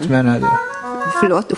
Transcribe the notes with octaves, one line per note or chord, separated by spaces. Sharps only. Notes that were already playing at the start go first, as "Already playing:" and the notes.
A#4
B4
C#5
B3
C#5
F4